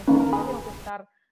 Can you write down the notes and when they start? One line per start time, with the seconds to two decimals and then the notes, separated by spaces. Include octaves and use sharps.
0.07 D#3 A#3 C#4 B4
0.20 A#4
0.33 G#4 B4